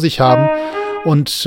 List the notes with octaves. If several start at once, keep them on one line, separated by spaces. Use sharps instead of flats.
D#4
G#4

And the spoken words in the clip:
sich haben und